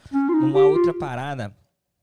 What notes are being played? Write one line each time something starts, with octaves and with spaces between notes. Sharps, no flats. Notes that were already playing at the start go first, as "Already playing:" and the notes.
C#4
F4
D#4
G4
F4